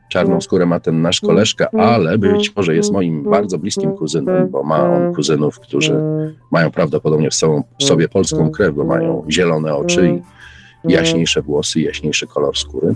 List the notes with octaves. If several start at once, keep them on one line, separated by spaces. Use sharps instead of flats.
G3
G#3
A3
G#3
G#3
G#3
G3
F#3
F3
D#3
C#3
D#3
E3
F3
E3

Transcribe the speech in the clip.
Czarną skórę ma ten nasz koleżka, ale być może jest moim bardzo bliskim kuzynem, bo ma on kuzynów, którzy mają prawdopodobnie w, w sobie polską krew, bo mają zielone oczy i jaśniejsze włosy, jaśniejszy kolor skóry.